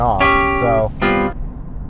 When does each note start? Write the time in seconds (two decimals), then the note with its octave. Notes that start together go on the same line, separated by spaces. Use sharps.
0.20 C#4 G4 C#5
1.02 G3 B3 C4 F4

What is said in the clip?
off. So,